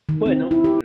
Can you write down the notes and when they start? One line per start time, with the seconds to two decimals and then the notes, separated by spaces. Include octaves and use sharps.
0.09 D#3
0.26 C4
0.51 E4
0.64 G4